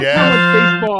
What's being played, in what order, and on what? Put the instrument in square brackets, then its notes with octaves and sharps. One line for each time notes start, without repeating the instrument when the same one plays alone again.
[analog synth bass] F3 [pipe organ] C5 F5 A6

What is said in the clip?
Jeff- how much baseball